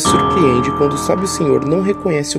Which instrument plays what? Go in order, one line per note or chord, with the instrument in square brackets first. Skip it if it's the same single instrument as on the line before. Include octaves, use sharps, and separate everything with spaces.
[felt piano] E1 G#2 C#3 [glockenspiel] D6 G7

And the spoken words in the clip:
surpreende quando sabe o senhor não reconhece